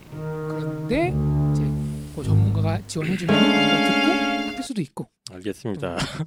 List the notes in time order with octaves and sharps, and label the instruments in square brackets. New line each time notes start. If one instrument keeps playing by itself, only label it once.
[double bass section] D#3
D2
G#1
[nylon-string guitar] G#3 [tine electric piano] A3 D4 [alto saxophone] C#4 [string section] F5 F6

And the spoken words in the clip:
음, 그런데 이제 그 전문가가 지원해주면은 아이가 듣고 바뀔 수도 있고 알겠습니다.